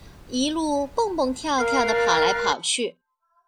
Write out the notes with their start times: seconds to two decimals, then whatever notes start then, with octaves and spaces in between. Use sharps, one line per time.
1.58 A#4 F5 F6 C7
1.86 F#6 A6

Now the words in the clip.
一路蹦蹦跳跳地跑来跑去。